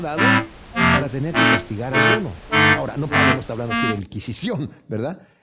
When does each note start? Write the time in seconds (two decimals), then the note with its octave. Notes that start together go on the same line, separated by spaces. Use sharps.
0.16 A2 G3 C4
0.75 F2 C3 F3 A#3
1.33 A#2 A3 C4 D#4 A4
1.92 A#2 A3 D#4 A4
2.52 G2 D3 A3 D#4 A4
3.10 G2 D3 A3 C4
3.69 A#3